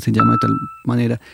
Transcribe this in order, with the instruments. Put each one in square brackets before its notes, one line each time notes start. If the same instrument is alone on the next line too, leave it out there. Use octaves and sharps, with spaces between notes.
[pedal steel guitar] E6